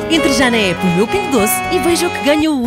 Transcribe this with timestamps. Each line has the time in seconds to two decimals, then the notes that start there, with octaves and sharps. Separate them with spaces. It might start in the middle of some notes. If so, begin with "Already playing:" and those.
Already playing: D#2 D#3 G#3
0.17 C#5
0.47 F#2 F#3 B4
0.77 G#4
1.07 B2 F#3 G#4
1.37 F#4
1.66 F#2
1.72 F#3
1.97 G#4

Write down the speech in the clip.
Entre já na app O Meu Pingo Doce e veja o que ganhou